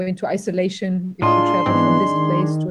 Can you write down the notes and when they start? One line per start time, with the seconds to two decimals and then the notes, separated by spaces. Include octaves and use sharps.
1.22 A2 G#3 D4 F4 D#5 C6
1.66 G#2 E3 G#3 B3 C4 D4
2.09 D#3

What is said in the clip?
into isolation if you travel from this place to